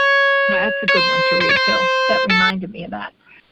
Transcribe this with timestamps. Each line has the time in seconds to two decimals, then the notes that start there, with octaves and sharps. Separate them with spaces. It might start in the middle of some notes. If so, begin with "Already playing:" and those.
Already playing: C#5
0.89 C#5
0.97 C5
1.41 C5
1.49 C#5
1.57 C5
2.31 A4